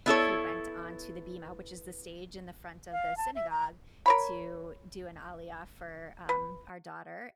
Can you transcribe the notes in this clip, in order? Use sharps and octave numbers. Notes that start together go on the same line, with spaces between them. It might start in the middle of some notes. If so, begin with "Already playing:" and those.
B3 E4 A4 C#5
F5
A5
E5
A#5
A#4 C#5 B5
B4